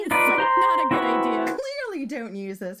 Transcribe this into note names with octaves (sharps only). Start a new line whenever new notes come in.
D#4 F4 B4 D5
C5 A#5 C6
C4 E4 F#4 G#4 B4